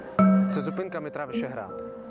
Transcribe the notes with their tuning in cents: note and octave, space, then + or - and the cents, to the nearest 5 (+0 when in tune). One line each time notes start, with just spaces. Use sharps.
G3 -35